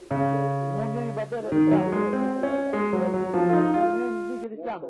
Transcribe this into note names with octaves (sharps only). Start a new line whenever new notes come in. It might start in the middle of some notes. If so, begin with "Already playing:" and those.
C#3
D#3
F#3
G#3
C4
C#4
G#3
F#3
F#3
F3
F4
D#4
F4